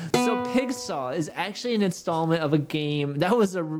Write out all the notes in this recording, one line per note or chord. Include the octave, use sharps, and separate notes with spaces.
B3 B4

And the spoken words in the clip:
So Pigsaw is actually an installment of a game that was uh,